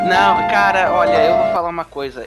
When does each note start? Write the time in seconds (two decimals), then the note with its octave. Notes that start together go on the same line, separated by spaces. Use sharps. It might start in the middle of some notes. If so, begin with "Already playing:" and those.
Already playing: G3 F5
0.15 A5
0.36 F5
0.86 D5
1.07 F5
1.15 E5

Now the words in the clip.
Não, cara, olha, eu vou falar uma coisa.